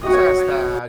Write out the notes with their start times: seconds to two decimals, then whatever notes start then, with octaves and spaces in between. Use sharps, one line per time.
0.03 D#5
0.06 F#4
0.10 F#5
0.13 C#5